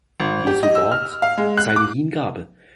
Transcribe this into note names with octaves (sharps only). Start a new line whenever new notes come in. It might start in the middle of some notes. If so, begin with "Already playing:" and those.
G#1
G4
D#5
E6
F6
F5
G#3
F#6
D6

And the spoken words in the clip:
Jesu Wort, seine Hingabe,